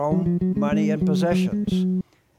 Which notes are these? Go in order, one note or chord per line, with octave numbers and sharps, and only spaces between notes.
F#3
F3
F#3
G#3
G#3
F#3
F#3
G#3
G#3
F#3